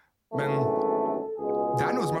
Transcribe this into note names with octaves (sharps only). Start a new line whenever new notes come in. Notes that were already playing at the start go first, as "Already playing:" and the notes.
G#1 F#2 E3 A3 A4
C#2 B2 G#3 G#4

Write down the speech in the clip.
Men det er noe som